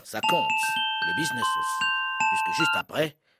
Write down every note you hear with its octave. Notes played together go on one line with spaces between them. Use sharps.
A5 F7
E7
G6
G7
G6
C6
G6 F7
A5 E7
F6 F7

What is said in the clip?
Ça compte. Et le business aussi. Puisque juste après,